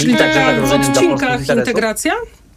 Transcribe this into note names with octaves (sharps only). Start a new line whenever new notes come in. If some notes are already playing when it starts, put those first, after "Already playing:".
D#4
C#4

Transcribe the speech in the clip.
Czyli i także taka w odcinkach integracja?